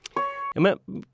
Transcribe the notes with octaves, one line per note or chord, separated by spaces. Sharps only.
C#5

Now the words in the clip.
Ja me,